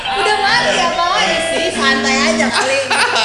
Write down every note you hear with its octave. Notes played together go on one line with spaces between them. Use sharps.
B3 G5
F#5
E4
A#3 G#4